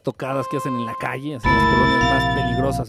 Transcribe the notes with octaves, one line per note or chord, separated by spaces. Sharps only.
C5
G1 C#2 A3 E4 A#4 B5 A6
A#1 C3 F5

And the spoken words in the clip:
tocadas que hacen en la calle, así en las colonias más peligrosas